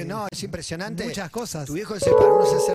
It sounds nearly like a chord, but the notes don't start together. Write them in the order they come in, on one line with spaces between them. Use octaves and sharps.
C#5 B4 A4 D5 G#4